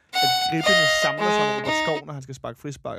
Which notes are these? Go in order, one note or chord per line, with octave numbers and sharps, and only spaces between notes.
F#5
D#5 F5
G#3
D#4